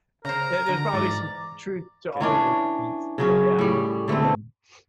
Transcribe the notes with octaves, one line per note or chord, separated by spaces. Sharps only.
C#3 A#4 C5 A#5
D3 D7
G#2 E3 D5
E3 C#4 D4
C#3 F#3 C#4
A2 G3
D3 A3 B3 C4